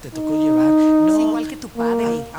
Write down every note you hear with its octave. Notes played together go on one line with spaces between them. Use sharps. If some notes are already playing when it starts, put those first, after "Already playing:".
D#4
A#3